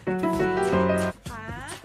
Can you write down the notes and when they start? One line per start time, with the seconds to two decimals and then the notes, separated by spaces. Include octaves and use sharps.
0.07 F#3 F#4
0.23 E4
0.39 F#3 F#4
0.57 G4
0.72 F#2 C5
0.89 D#5